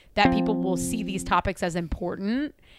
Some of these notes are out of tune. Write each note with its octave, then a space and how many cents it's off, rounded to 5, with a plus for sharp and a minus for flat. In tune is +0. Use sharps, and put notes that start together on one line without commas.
F3 +0 C4 +0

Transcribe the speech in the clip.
that people will see these topics as important